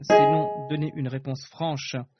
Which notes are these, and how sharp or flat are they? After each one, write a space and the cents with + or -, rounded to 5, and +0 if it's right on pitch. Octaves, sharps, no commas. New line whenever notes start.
G#4 +5 D#5 +20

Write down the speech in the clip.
Sinon, donnez une réponse franche,